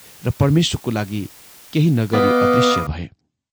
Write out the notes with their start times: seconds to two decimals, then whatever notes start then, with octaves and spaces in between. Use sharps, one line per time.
2.13 B3 D#5 F5 D6